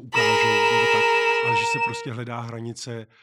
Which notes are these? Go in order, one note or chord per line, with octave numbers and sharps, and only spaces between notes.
G#4 A#4 A#5 B5 E7